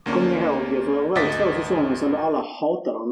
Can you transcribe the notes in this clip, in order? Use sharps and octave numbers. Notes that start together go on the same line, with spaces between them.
D2 A#3 C#4 D4
G#1 D2 D#5 D6 A6 B6